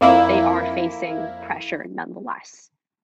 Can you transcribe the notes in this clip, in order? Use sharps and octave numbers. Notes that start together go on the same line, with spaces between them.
F2 A#3 E4